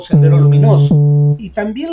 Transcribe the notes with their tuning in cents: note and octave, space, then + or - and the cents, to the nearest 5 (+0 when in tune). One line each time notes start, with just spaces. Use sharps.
D3 -45
D3 -15